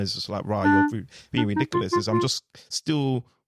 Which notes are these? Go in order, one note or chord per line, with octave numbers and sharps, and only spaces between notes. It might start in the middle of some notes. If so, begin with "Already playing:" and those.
D4
D4
D#4
F4
F4
F4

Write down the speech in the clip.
is just like, "Rah, you're being ridiculous," is I'm just still